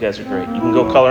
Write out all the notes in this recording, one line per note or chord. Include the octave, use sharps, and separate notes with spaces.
C4
A#3
E4
F#3